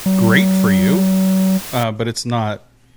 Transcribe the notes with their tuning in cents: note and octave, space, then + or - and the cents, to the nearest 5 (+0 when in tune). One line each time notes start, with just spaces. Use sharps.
F#3 +40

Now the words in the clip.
great for you, uh, but it's not